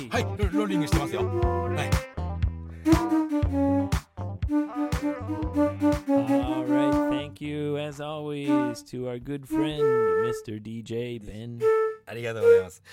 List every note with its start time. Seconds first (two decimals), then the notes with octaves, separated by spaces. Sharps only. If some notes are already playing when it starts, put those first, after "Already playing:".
0.52 D4
0.68 D#4
0.73 D4
0.92 E4
1.12 F#4
1.32 F4
2.86 D#4
2.90 E4
3.10 D#4
3.30 D4
3.50 C#4
4.49 D4
4.75 D4
5.01 D4
5.28 D#4
5.54 D4
5.81 D4
6.07 C#4
6.27 C#4
6.47 D#4
6.66 D4
8.45 D4
9.51 D#4
9.77 A4
11.61 A4
12.41 A#4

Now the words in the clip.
はい、ロローリングしてますよ。はい。All right. Thank you, as always, to our good friend, Mr. DJ Ben ありがとうございます。